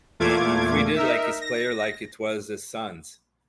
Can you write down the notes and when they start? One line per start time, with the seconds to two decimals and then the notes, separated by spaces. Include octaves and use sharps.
0.20 E2 A#2 A3 F4 D6 G#6
0.96 D#4 A#4 E5
1.41 A#6